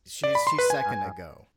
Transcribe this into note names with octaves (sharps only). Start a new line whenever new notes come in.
D5
B5
C6
B4
G#5